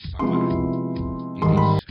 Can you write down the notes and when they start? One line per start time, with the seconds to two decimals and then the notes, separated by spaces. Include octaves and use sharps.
0.19 C3 F3 G#3 B3 E4 C6
1.42 G#2 D#3 G3 C6
1.57 B5